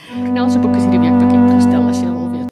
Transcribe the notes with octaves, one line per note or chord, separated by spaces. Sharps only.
G2 B3